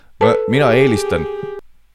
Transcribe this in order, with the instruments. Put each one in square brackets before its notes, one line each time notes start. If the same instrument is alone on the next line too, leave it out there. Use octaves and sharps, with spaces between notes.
[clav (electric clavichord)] A4 [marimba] B4 A5
[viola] G4 G#4